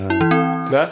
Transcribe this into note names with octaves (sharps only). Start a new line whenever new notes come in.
E4
E3
C4